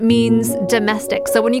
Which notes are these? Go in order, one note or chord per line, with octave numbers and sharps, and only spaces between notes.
A#2
A#3
C#4
F#4
C#4
C#5
C#5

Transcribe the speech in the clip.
means domestic. So when you